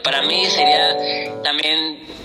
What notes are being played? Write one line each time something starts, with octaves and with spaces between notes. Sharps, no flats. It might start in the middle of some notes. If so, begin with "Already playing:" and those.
E3
G3
A3
G3
E3
F#3
D3
B2
A2